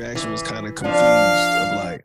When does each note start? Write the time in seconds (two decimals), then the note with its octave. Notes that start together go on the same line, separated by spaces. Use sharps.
0.15 E3
0.84 F3 D4 F5